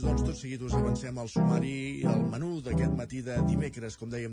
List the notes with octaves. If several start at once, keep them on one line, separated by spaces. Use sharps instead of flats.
C2 B2 G#3 B3
C2 B2 G#3 B3
C3 E3 G3 A#3
C3 E3 G3 A#3
D#2 C#3 E3 G3
D#2 C#3 E3 G3